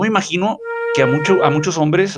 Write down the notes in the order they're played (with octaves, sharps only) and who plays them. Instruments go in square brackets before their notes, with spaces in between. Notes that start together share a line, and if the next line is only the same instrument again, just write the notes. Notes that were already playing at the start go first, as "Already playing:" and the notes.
[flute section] A#4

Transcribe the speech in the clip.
me imagino que a, mucho, a muchos hombres,